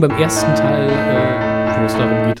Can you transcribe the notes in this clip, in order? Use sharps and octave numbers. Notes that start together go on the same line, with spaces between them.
A2
A3 D#4
A2
A3 D#4
A2
A3 D#4
A2
A3 D#4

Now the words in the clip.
beim ersten Teil, äh, wo es darum geht,